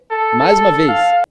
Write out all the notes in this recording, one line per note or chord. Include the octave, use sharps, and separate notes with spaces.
A4
A4
F5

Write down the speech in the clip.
Mais uma vez,